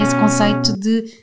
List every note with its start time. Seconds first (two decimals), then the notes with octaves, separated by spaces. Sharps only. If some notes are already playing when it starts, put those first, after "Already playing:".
Already playing: B2 C#4